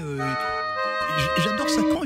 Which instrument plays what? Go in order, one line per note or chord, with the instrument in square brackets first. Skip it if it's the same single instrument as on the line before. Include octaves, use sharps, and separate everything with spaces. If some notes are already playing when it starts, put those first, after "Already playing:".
[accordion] A4 F#5 [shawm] D#5
[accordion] C5
[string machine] D#4 D5 B5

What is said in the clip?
euh, j'adore ça. Quand